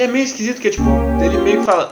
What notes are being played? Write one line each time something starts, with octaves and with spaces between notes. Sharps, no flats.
C#2 A#3 C#4 G4
F4